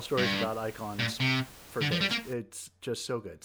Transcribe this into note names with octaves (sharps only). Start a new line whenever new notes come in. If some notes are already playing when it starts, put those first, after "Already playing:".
G2
A#2
C3
D3
F3
G3
A#3